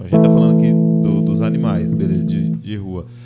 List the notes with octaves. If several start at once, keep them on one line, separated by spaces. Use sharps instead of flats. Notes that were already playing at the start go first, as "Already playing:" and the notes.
E3 A3